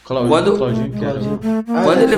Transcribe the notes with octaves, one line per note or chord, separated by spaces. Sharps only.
B3
G#3
A3
G#3
G#3
A3
A#3
C4